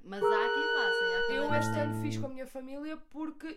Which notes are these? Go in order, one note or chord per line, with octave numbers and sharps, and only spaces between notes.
G#4 A#4 A#5 E6 F#6
A2 A5 F6 A#6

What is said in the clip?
Mas há quem faça, há quem Eu este ano fiz com a minha família porque